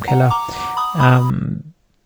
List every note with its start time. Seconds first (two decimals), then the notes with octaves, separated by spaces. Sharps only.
0.08 F#5 A#5
0.30 A#5 D6
0.77 B5 D#6
1.00 B5 D#6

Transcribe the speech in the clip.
Keller. Ähm,